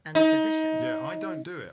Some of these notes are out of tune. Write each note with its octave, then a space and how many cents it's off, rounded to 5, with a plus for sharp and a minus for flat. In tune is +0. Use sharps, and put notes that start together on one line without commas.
D#4 +25